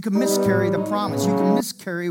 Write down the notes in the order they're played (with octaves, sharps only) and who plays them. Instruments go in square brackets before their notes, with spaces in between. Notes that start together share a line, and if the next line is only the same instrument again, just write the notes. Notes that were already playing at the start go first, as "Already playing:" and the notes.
[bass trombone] G3 [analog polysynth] D#4
[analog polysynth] B3
A2
F#3
D#4
B3
[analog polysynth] A2 [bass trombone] C#3
[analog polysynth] F#3
D#4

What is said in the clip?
can miscarry the promise. You can miscarry